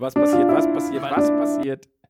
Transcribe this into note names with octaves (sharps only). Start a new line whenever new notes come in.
D4
F4
E4
D4